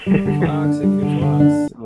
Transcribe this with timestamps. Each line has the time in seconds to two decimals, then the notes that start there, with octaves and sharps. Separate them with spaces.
0.06 G3
0.25 D3
0.45 D3
0.64 D4
0.83 G3
1.02 D3
1.21 D3
1.40 D4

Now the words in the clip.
Equifax.